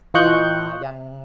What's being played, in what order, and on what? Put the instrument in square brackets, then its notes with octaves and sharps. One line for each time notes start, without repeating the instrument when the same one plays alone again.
[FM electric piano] E3 F4 D#5 C#6 F#6 G6